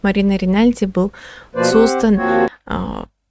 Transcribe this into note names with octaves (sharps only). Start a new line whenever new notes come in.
B2 F3 A#3 B4 C5 D5
C4 G4 C5 F#5
D#2 F3 A#3 C4 F#4 C#5